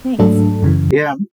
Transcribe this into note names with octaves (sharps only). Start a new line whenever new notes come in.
G#2 F#3 A3 D4 A4
F#2 C#3 E3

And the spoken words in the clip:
Thanks. Yeah.